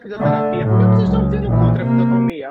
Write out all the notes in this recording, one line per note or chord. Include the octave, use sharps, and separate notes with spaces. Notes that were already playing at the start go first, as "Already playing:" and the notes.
D3 A3
A2 F#3
C#2
A#1 E3
C3 A#3